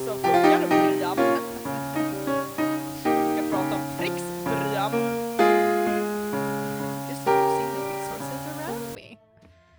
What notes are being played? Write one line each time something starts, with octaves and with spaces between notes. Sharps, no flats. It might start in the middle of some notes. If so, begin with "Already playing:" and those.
Already playing: C3
F3 G4
F4
D#4 G4
C3 D#4 G4
A#3 C#4 F4
C#3
D#4
G3
C#4
C#3 D#4
A#3 D#4 G4
C#3
F3
C#3
A#3
G#3 F4 G#4
G#3
C#3
C#3
C#3 G4 A#4
G3
C#3
A#3